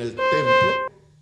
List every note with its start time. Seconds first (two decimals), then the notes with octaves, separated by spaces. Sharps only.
0.19 C5
0.46 C5